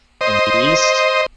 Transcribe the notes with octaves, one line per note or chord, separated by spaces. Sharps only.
C5 D#5